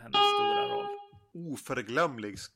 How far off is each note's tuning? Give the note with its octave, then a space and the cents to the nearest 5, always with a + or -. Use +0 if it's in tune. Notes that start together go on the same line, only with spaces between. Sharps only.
G#4 -25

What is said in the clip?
hennes stora roll. Oförglömlig